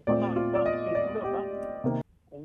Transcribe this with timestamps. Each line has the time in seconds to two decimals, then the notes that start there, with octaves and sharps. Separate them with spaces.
0.07 A#2 A3 C4 F4 D5
0.36 F4
0.55 D5
0.66 D#5
0.95 D5
1.24 G4
1.84 C3 D#3 A#3